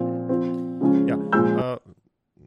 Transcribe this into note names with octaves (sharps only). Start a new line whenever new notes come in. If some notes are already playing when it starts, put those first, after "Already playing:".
Already playing: A#2 F3 C4
F3 C4
C#3 F3 G#3 C#4
A#2 F3 G#3 E6 G6